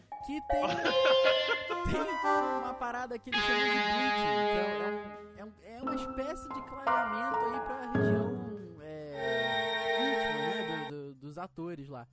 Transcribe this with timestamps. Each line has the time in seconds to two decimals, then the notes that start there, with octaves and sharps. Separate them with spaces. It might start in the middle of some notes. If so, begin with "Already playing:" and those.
0.12 G#5
0.50 C#5 F5 G#5
0.86 F4 C5
1.24 D4 B4 D#5
1.69 F4
1.93 D#4
2.08 B5
2.23 D4 G4
2.40 C4
3.34 G#3 G#4
5.83 C4 E6
6.51 C6
6.87 F5 A#5 C6 D6 F6 F#6
7.31 A4 A#5
7.54 G#5
7.95 F#2 A2 G#4 G#6
9.14 A3 A#4 G5 A#6